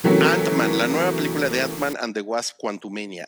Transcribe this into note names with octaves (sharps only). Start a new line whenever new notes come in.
C3 E3 F#3 A3 A#3 C#4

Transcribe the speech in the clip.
Ant-Man, la nueva película de Ant-Man and the Wasp Quantumania.